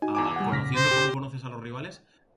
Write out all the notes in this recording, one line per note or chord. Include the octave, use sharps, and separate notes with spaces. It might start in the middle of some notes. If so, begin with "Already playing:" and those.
D#4 F#4 G#5
E2 G#5 D6
G3 F#5
F2 A#2 C#3 F6 A#6 B6
C5
G4